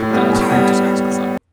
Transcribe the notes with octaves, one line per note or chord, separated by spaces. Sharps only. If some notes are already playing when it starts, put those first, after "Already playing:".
Already playing: A2
G3 B3
A2
G3 B3